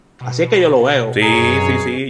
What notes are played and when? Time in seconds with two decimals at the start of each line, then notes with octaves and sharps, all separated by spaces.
0.21 B2
1.22 F#2 G#4 C#5 A#5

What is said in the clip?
Así es que yo lo veo. Sí, sí, sí.